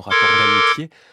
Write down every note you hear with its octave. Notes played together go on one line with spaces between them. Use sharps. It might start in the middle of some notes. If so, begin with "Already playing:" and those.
A4 A#4 C6 D6 G#6